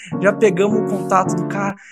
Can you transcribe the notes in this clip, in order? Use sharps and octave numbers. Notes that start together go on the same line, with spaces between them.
D3 F#3 A#3 C#4 F#4
D3 F#3 A#3 C#4 F#4
D3 F3 A3 D4 F#4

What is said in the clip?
já pegamos o contato do cara.